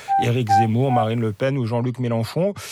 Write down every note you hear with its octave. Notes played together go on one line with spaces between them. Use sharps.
G5
G5
F#5